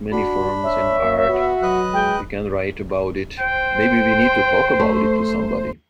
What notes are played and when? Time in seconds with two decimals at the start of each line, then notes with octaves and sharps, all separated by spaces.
0.12 D4 F#4 B5
0.63 C#5 E5
0.99 A#3
1.29 B3 F#4
1.62 F#3 B4 D#5 F#6
1.94 G#3 G5
3.40 C5 G5
4.80 A3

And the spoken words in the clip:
many forms in art. We can write about it. Maybe we need to talk about it to somebody,